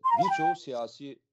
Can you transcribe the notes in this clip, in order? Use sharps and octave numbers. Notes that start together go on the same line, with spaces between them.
C6
A#5
F5
B5
G5